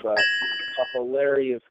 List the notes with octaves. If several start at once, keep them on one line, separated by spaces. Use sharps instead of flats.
G#6 A#6 E7 F#7